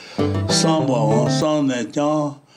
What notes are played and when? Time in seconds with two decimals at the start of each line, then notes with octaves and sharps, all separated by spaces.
0.18 G2 D3
0.34 E3
0.49 E3 G3
0.80 C3
0.95 D3
1.11 A3
1.26 C4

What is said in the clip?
Sāmba wā, sāne, tyāng,